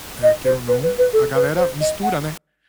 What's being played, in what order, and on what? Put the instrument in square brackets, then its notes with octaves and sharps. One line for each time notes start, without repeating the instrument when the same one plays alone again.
[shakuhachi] D#5
C5
B4
B4
B4
A4
B4
C5
D#5
F#5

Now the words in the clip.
É, ou não, a galera mistura, né?